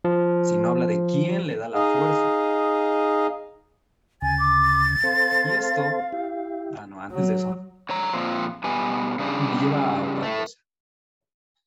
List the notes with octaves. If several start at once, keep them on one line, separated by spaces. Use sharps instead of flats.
F3
D#4 G#4 D#5 F5
D2 C#3 G#5 A6
D6
C4 A4 C5 F5
E4 G4
F#3
D3 C#5 A#5
A#2 F3 A#3 C4
B2 G3 B3 G#5
C#3 F#3 G3 D4 G4 G#4
A2 A3